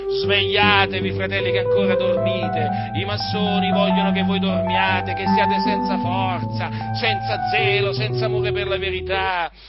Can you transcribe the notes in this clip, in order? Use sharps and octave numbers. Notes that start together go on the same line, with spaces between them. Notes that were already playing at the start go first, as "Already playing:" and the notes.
Already playing: G4
G2
G2
G2
A2 B4
B4
G3
C5
A2 E5
F#5
A2
G5
G2
G5
F#3
F#5
F#3 E5
A5
G5
G2
G2 E5
A5
G5
G2
G5
G3 A5
B3
A2
A2
A2 G5
G5
A2
F#5
B2 G4
B2
F#4
E2
E2
A4